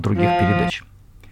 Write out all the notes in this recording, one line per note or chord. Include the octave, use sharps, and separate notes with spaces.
F3